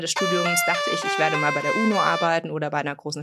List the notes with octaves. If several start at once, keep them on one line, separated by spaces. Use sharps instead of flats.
D5
F5
D5
G4
C5
C5
D5